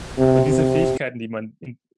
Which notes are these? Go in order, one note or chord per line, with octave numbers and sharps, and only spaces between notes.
C3
C3